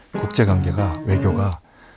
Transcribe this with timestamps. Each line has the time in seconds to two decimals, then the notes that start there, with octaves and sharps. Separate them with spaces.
0.15 G#3 G#4
0.47 C#2 C#3 F#3
0.78 D#3 D#4
1.09 D#2 C#3 G#3
1.20 G#3
1.30 A#3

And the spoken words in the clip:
국제 관계가 외교가